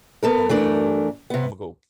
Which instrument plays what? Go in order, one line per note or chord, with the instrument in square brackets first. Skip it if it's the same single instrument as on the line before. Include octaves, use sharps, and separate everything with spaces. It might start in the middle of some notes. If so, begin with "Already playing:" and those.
[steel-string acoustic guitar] B3 A4 A#4
E3 A3 D4 A#4
C3 B3